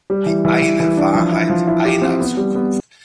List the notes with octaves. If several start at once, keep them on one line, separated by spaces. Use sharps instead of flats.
G3
E3
E3
E3
E3
D4
F3
E4
F3
E4
G4
C4
B3
G3
B3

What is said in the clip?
die eine Wahrheit einer Zukunft.